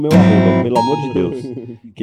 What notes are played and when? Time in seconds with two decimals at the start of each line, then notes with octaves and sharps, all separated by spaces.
0.11 F2 G#2 B2 F#3 C4 E4
0.75 G#5 A#5